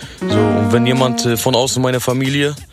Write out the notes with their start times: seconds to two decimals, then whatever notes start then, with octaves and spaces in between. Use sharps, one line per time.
0.21 F#3
0.30 G#3
0.36 A#3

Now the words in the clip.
So, und wenn jemand äh, von außen meine Familie,